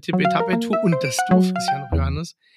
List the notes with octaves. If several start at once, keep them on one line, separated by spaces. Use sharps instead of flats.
F#3
F5
A#4
A#3
E5
C5
D7
F#5
F#3
F5
G5
E2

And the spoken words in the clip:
Tippe, Etappe, Tour. Und das Doof ist ja noch, Johannes,